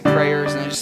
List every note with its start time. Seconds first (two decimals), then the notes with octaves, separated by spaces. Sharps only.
0.05 D3 G3 D5
0.46 D5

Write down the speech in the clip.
prayers and I just